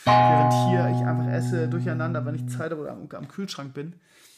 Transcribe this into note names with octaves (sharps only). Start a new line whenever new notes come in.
B2 D#5 F#5 G#5 C6